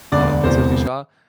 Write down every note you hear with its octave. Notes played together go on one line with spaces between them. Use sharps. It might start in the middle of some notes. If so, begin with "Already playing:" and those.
E1 D2 D3 D5
E1 E2 C3 C5